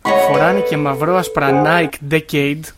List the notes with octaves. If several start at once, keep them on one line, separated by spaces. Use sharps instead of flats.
C#5 D#5 F#5 B5 C#6
A4 B4
G#4 C5 F#5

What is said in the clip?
Φοράνε και μαυρό ασπρα Nike Decade.